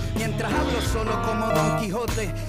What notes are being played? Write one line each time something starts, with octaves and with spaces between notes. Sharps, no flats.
D3 C4 D4 F4 A#5
B2 F#3 A#3 C6
D#3 D#5 E5